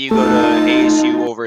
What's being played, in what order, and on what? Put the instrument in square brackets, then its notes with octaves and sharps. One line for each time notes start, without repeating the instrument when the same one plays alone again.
[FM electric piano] A3 [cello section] D#4 F4 [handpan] A4 [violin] A5